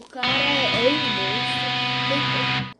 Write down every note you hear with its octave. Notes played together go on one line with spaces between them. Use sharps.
C2 B3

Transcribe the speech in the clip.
cara é, é um monstro. Tem o,